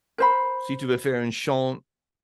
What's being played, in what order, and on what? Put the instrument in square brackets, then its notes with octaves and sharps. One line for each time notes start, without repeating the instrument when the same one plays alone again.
[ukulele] A#4 C5 B5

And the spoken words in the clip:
si tu veux faire un chant